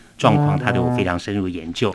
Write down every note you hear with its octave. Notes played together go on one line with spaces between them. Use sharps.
D3
B2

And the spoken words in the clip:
状况，他都有非常深入研究。